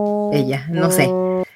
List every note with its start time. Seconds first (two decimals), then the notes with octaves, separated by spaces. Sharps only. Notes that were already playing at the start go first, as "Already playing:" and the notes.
Already playing: G#3
0.76 F#3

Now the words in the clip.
Ella, no sé.